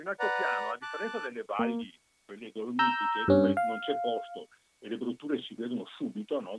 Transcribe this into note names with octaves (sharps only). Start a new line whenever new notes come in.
B4 D5 F#5 A#5
A5 D6 F#6
A#3
A#5 E6 G6
G2 C#4
F5